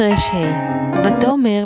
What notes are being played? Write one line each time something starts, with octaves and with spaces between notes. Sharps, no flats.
G#4 E5 A#5
C#3 C4 D#4
C3
F4 D5
A#3 B3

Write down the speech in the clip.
ר"ה ותאמר